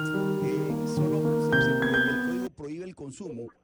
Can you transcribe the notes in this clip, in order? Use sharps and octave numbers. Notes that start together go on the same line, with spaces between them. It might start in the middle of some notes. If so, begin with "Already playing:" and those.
Already playing: D#3 F6
G3
D#3
A#3
D#3
A#3
C3 G6
B3 G#6
G6
B3